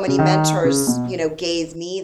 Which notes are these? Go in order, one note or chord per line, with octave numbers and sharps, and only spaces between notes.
C#3
D#3
C#3
B2